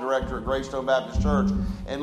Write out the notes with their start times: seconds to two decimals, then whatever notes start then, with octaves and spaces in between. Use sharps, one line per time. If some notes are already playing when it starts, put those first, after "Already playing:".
0.22 E3
0.46 E3
1.15 F#2 G3
1.56 F#3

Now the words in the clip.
director at Greystone Baptist Church in